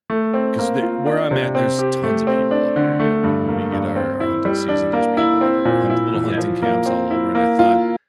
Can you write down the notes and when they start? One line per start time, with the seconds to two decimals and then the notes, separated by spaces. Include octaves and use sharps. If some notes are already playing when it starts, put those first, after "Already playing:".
0.10 A3
0.34 C4
0.58 A#3
0.82 F4
1.06 D4
1.31 C3
1.55 C4
1.78 G4
2.03 A3
2.27 C4
2.51 D4
2.76 D3
3.00 A3
3.24 G2
3.48 A#3
3.72 G2
3.96 C4
4.20 E4
4.45 G3
4.69 D4
4.93 A#3
5.17 E4
5.41 C4
5.65 A#2
5.90 E4
6.14 E3
6.38 F3
6.62 A#3
6.86 C4
7.11 E4
7.35 A#3
7.59 F4